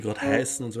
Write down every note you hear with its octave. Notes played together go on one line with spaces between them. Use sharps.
C#3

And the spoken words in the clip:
gerade heißen und so